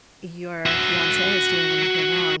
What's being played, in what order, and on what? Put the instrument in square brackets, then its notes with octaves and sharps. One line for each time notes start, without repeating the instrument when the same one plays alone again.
[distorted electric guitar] F#4 E5